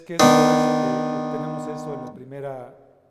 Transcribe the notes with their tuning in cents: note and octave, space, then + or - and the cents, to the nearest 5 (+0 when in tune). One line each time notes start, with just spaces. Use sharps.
D#3 -15 B3 +0 D4 +0